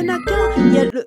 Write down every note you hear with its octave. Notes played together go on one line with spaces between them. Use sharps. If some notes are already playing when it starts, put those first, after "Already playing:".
B3 C7
D#6 E6
A#1 A4 D5 G6 C7
G5 A#5 D#6
F#3 G#3 A#3 B3 C#4 F4
A#4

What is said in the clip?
Il y en a qu'un. Il y a le